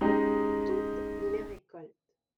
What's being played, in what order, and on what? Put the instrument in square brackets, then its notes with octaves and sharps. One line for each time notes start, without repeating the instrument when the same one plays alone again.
[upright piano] G#3 C#4 D#4 G4